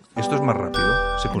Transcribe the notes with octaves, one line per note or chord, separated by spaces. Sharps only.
G3 B3
E1 G4 B4 G6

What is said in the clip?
esto es más rápido, se Claro.